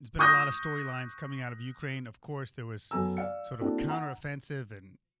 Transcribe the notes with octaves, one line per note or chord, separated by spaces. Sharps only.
C#6 D#6 G6 A#6
F#2 B3 A4 G#5 A#5 E6
D5 F5 C#7
A#3 C4 D4 E4 F#4 A4
E5 F#5 A#5